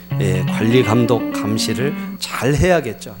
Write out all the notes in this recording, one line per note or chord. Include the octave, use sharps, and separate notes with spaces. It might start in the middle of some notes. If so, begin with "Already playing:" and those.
C#3
C3
C#3
F#3
B3
C#4
D4
D4
C#4
D4
C#4
A#3
G3